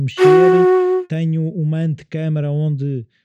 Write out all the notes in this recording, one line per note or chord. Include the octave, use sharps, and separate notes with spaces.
F#4